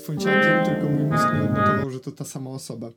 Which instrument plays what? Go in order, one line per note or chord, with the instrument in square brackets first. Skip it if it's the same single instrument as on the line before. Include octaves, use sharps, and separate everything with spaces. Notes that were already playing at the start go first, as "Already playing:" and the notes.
[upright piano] G3
[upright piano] G#3 [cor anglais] C4
[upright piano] D#3
F3
D3
C3
[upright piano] A#2 [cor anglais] G#3
[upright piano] G#2
[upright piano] G2 [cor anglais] G#3